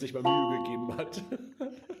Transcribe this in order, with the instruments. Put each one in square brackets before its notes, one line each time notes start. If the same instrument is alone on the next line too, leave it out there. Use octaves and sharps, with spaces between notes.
[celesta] F4 F5 A5 C#6 F7 F#7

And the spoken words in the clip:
sich mal Mühe gegeben hat.